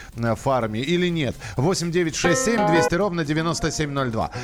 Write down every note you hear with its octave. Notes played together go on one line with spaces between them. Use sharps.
C4
G#3
B4